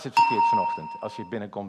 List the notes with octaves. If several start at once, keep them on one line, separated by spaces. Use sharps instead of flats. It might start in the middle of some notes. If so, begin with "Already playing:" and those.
A#5